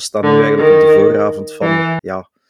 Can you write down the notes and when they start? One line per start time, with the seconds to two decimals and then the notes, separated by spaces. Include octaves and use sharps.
0.23 D3
0.58 D#3
1.62 E3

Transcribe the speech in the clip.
staan nu eigenlijk op de vooravond van ja,